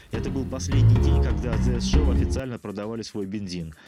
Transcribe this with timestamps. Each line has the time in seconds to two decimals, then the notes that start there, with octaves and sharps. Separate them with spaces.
0.14 C2
0.27 F2
0.72 A1
0.95 C#2
1.30 D#3
1.53 B1
1.75 G3
1.93 C#2
2.15 F2